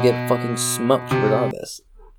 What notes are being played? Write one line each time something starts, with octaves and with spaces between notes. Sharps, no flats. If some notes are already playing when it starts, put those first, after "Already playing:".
Already playing: B2
C3